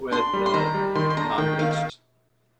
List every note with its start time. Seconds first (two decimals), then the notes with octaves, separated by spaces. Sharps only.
0.11 D4 C6
0.33 G3
0.46 C6
0.54 D#3 A#5
0.74 G3
0.95 D#3 C6
1.10 C6
1.17 D4 A#5
1.38 D#3 G5
1.59 D#3 F5
1.71 F5